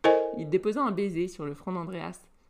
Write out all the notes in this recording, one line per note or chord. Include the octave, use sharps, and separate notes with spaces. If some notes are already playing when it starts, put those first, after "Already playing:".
E4 A4 A#4 C5 D#5 G#5